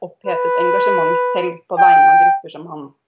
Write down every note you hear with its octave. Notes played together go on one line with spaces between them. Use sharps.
B4
G5